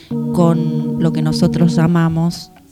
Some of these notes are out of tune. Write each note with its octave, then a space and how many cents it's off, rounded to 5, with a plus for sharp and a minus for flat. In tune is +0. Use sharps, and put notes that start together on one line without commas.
D3 +0 A#3 +0